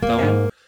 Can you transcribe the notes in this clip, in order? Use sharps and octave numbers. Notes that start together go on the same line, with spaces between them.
F2 A#3
G#2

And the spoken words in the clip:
Então,